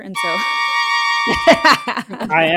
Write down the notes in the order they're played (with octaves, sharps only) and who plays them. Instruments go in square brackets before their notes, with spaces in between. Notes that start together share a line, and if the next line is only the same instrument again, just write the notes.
[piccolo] A#5 [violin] C#6 [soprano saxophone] D6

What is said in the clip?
and so I